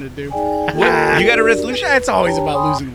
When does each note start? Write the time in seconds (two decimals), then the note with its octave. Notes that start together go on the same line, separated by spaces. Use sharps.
0.30 D#4 G#4 D5 G5 G#5
0.73 A#3 F4 G4 A4 A#4 G5
1.27 D4 F#4 G4 A#4 D5
1.65 B4
2.25 D4 G4 C#5 G5 A5 A#5
2.52 C#5 G5 G#5 B5 C6 D#6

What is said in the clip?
to do. What? you got a resolution? It's always about losing